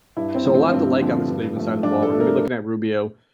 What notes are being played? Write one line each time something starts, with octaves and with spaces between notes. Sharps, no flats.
G2 E4
C4
D3 F3 A3
C4
G2 C4
D3 F3 A3
G2
F3 A3
G2 D4
A4
F3 A3
A#4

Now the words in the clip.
So a lot to like on this Cleveland side of the ball. We're going to be looking at Rubio.